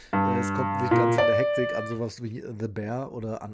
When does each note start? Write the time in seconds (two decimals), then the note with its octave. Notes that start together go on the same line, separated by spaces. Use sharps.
0.13 G2
0.91 A#2
1.18 D5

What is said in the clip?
Äh, es kommt nicht ganz in der Hektik an sowas wie The Bear oder an